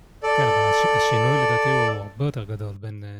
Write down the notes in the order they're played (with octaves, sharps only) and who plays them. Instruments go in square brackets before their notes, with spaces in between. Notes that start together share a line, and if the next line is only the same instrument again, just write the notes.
[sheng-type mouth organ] A4 D5